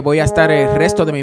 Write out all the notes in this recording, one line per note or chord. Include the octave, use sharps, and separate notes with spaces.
G#3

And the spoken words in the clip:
voy a estar el resto de mi